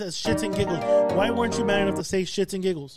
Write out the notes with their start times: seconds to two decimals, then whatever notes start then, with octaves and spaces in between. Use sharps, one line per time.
0.25 G3 D#4
0.53 D#4
0.67 A#3
0.81 D4
1.09 F#2 C#4
1.52 D#3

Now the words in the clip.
as shits and giggles. Why weren't you man enough to say shits and giggles?